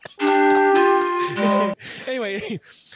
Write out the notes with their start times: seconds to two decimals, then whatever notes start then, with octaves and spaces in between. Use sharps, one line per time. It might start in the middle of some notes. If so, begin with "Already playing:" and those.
0.21 D4 G4
0.75 F4
1.37 G3 G#3